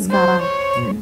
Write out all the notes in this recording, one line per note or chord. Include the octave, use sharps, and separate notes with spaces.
C5
C#5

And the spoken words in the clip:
sekarang Hmm.